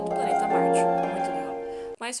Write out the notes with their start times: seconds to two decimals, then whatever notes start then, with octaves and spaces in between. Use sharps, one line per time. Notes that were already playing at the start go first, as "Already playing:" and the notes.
Already playing: F3 G#3 C#4
0.10 F5 G5
0.24 F#5
0.31 F5 G5
0.50 F3 A#3 C#4 G5 A5
0.77 G5 A5
0.98 G#5
1.03 F5 G5
1.20 G5